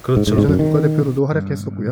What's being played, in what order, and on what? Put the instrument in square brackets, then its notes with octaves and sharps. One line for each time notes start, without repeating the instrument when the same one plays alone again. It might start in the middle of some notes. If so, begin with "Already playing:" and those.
[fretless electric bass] G#2
G#2
G#2
F#2
D#3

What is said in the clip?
그렇죠. 예전에 국가대표로도 활약했었고요.